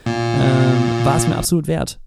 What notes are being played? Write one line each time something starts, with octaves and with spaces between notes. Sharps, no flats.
A#2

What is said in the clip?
Ähm, war es mir absolut wert.